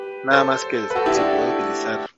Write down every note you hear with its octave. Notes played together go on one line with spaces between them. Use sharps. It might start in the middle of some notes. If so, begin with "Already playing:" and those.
Already playing: G4 B4
A4 C5
B4
F#4 A4
E4 G4
D4 F#4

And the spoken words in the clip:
Nada más que sin poder utilizar.